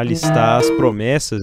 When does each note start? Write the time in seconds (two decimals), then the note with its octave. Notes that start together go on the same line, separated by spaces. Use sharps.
0.06 E3
0.23 D#3 E5
0.60 E4 A#4